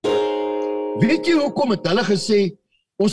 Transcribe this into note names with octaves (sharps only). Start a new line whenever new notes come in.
D#4 F#4 G#4 A#4 C5 C#5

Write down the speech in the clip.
Weet jy hoekom het hulle gesê ons